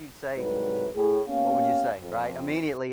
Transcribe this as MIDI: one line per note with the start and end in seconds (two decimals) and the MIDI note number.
0.36 0.88 36
0.36 0.88 44
0.36 0.88 54
0.36 0.88 55
0.36 0.88 57
0.36 0.88 71
0.95 1.19 45
0.95 1.19 68
1.28 1.89 58
1.28 1.89 59
1.28 1.89 61
1.28 1.89 67
1.28 1.89 77
2.01 2.58 41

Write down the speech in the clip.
you'd say, what would you say, right? Immediately